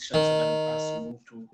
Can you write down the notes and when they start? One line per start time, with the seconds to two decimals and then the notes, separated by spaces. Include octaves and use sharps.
0.14 D#3